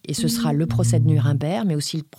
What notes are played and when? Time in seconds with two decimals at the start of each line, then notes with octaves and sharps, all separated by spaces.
0.18 A#3
0.69 A#2